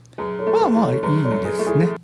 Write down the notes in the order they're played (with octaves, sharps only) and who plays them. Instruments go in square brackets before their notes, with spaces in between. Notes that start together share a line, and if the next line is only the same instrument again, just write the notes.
[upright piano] F#2 [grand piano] G#4 B4
[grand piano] A4 C#5
[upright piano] A3
[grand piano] G#4 B4
[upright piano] E3
[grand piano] A4 C#5
[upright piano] F#2 [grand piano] G#4 B4
[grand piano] A4 C#5
[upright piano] F#2
[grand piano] G#4 B4
[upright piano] A3
[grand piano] E4 G#4